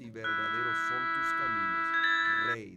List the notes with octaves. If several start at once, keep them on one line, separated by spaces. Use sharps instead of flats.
E4 F#6
G#6
A6
A6